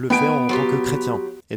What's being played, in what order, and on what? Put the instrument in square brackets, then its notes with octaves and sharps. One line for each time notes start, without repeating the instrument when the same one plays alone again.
[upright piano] B3 D7 [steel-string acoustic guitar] G5 G#5
[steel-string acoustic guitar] F#3 F4 G4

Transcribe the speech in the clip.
le fais en tant que chrétien? Et